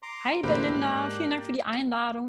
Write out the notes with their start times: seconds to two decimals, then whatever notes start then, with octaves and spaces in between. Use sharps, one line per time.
0.03 A#5 C6 D6
0.43 E2 A2 D3 A#3 E4 G4 B4 C5
0.75 G#2 D4 F#6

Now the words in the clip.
Hi Belinda, vielen Dank für die Einladung.